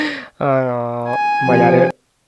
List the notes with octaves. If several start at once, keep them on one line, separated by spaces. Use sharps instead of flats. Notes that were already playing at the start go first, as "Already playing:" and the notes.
G#5
C3 F3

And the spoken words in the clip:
あのー、まあ、やる、